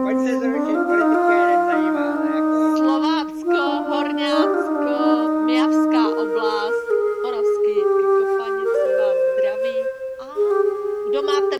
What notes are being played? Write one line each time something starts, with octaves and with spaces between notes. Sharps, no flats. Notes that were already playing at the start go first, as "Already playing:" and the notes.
Already playing: C4
C4
D4
D#4
F4
F4
D#4
F4
D#4
D4
D#4
F4
D4
D4
D#4
G4
F4
D#4
D4
D#4
D#4
A#4
G#4
G4
A#4
D5
C5
G#4
G4
G#4
G4